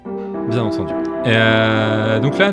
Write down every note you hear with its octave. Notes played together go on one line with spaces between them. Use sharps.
G3 A#3
E3
E4
E3
E3 E4
F2
E4
F2
C3 D4
E4
A#3 D4
G3
F4